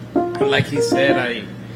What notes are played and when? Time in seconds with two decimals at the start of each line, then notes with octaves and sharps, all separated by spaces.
0.16 F4
0.41 G#4
0.76 A#4
0.92 F4
1.09 F4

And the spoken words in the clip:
and like he said, I